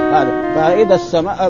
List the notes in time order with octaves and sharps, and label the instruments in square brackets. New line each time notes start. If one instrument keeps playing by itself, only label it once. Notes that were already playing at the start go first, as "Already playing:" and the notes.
Already playing: [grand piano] D#4 [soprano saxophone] F#4
[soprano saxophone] F4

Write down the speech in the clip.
هذا. فإذا السماء